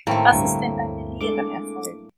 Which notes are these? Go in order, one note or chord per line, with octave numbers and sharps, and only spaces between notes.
A2 D#3 A3 A#3 C4 F4 A4
D2 G2 C#5
G#3 D4 A4 D6